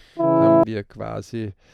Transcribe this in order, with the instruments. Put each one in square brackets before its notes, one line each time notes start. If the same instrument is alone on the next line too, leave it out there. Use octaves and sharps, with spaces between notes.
[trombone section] C#3 E3 E4